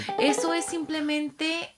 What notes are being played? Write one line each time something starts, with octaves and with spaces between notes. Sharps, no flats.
G4
A4
G#4
B4
G4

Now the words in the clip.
eso es simplemente...